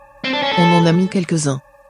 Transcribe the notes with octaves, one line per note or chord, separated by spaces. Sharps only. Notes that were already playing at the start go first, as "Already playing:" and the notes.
C4
D4
C#4
A4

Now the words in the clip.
On en a mis quelques-uns.